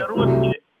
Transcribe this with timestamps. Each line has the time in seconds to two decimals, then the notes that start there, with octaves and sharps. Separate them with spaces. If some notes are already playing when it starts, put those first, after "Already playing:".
Already playing: C5
0.15 C2 C3 F#3 A3 E4